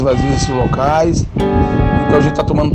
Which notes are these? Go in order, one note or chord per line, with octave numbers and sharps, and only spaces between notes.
F#4 G5
D3 G3 B3 C#4 G#5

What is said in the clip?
vazios esses locais. Então a gente está tomando